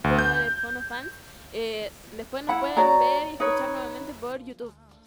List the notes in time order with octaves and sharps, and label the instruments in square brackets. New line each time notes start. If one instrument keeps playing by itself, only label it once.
[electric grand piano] D2
G6
[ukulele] E4 F#5 B5
F#4 C#5 D5 A#5
D#4 B4 C#5